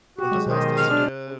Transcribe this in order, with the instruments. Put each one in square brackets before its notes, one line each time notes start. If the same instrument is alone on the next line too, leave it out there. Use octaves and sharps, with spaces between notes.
[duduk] F#4 [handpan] G4
[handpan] F#3 G#3
[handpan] B2 C5 D#5 [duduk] D#3
[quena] F6
[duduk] D4